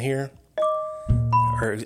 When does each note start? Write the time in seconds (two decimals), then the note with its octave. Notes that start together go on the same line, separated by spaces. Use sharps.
0.58 D#5 D6
1.09 D2 A#2
1.33 B5